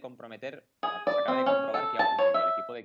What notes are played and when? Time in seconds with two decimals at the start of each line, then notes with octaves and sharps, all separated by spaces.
0.83 G#4
1.07 D5
1.28 C4
1.46 C#4
1.74 A4
1.99 A5
2.18 C#5
2.34 E5